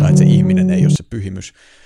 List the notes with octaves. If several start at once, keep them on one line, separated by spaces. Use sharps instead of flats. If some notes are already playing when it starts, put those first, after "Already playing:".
Already playing: D3
F#3
F#3
D3